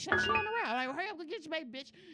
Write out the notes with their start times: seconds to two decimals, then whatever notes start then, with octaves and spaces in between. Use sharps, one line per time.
0.12 G#6
0.18 F#6
0.23 F7
0.29 D6
0.35 D#7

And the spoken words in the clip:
She like, she on the ride. I'm like, hurry up, go get your baby, bitch.